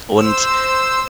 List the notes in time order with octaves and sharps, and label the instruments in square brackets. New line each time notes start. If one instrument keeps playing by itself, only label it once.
[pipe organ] C5 E6